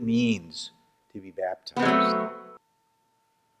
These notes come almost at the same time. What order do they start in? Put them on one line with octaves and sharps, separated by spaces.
B3 C4 G#3 F#3 A3